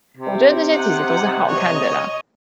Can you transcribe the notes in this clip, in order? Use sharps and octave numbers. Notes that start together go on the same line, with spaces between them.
C3
D#4 F#5
C#5 D#5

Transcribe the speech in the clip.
我觉得这些其实都是好看的啦。